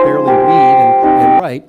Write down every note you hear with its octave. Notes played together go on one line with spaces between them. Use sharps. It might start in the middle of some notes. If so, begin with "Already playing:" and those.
Already playing: F3 G#3 D#4 G#4 C5
G4 A#4
G3 C4 D#4